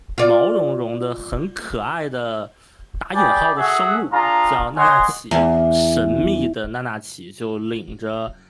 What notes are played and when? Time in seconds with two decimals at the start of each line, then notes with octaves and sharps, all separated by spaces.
0.18 F4 D5
3.14 G4 G#4 B4 D5 G5 G#5
3.58 F#4 G#4 A4 E5 F#5
4.13 D4 F4 G#4 A#5
4.77 A#3 C#5 D#5 F#5 G#5 C6
5.31 E2